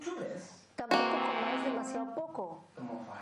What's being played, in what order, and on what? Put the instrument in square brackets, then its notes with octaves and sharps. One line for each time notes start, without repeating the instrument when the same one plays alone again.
[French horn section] C3 E3 G#3 [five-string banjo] A#3 F#4 [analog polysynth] C4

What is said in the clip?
Tampoco comáis demasiado poco,